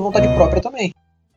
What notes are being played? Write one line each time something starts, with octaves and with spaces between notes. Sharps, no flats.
C#2 B2 F#3 D#5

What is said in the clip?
vontade própria também.